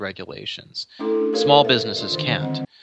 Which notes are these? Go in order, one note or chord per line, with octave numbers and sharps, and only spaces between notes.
A3 C#4 D4 E4 A4
G4 A4 A#4 C#5 F5
B4 E5
D4 F4 D5
D3 D#3 C5
G3 C4 D#5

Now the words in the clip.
regulations. Small businesses can't.